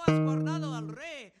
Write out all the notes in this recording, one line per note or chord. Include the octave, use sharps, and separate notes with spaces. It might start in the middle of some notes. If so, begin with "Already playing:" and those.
D#3